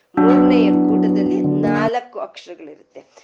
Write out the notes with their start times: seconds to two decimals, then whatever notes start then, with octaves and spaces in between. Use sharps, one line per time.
0.17 F#3 D4
0.35 B3
0.53 F#3
0.72 E4
0.90 F#3
1.09 B3
1.26 F#3
1.44 D3
1.63 A#3